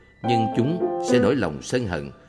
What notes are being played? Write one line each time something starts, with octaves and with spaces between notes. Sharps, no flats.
C4 G5
A3
F3
B3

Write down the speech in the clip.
nhưng chúng sẽ nổi lòng sân hận